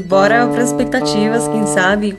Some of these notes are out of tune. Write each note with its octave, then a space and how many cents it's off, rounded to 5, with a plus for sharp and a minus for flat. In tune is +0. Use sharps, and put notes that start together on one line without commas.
D3 -20
D3 +20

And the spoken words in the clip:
bora para as expectativas, quem sabe,